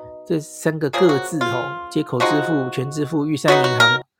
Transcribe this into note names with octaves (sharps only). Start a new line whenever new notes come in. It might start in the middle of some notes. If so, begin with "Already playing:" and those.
Already playing: B2 D#4
C#3 F3 A#3 G#4
F#4
F4
F3 G#3 D#4 F#4
F#3 B3 D#4 F#4
F#4
A#4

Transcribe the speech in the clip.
这三个各自哈接口支付、全支付、玉山银行。